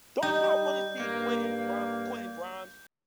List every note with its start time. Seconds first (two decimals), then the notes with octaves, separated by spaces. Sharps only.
0.23 G3 D#4 G6
1.00 G2 A#3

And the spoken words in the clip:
Don't y'all want to see Quentin, Quentin Grimes